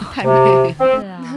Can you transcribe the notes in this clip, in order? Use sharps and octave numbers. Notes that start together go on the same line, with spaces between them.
C3
C4